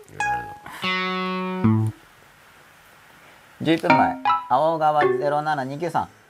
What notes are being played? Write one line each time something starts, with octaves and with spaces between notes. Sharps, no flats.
G#5
F#3
A2
C4 D#5 A#5 F6 C#7 D7
G#5 B5 E6
F#4 G4 A6